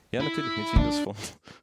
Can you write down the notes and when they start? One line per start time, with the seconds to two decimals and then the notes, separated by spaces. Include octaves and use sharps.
0.20 E4
0.76 F3 D4